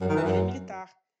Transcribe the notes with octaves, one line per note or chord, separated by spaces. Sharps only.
F#2
D#3
E3
F#2